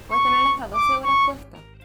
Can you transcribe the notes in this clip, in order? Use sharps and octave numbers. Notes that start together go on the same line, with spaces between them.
C#6
D6
C#6